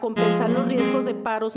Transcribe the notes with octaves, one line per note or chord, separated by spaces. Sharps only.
F3 G#3
F#3 A#3
G#3 C4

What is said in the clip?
compensar los riesgos de paros